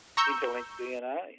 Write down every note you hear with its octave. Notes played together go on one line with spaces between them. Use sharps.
A#5 C#6 E6 G6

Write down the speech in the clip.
interlinked DNA.